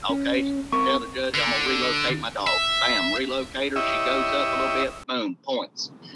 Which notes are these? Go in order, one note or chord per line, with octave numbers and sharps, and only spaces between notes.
C#4
C4 A#4 C#6
D3
E5
E4 G4 C#5 D#5 E5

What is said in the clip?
Okay, tell the judge I'm gonna relocate my dog. Bam, relocate her. She goes up a little bit. Boom, points.